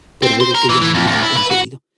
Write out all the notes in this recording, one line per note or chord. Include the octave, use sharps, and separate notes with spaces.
C4
C5
A#4
E3
E3
F2
D2
E4
B4
F#4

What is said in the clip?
por algo que ya había conseguido.